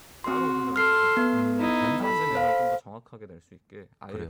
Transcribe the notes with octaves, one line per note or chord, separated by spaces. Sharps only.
C4 F#4 C6
A4 C6 F6 C7
B3
D#4 E4
A4 B5
C5 F5